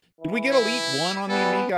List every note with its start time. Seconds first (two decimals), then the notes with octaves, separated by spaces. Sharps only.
0.21 E3
0.51 E4
1.29 G3 B3 A4 G#5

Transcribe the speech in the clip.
Did we get Elite 1 on the Amiga?